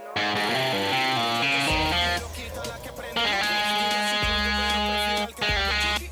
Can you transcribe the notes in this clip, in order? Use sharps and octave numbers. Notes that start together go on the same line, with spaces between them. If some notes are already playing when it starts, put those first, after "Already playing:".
G#2
G#2
A#2
C3
G2
C3
A#2
C#3
D#3
F3
A#3
G#3
G3
G#3
G#3
G3
G#3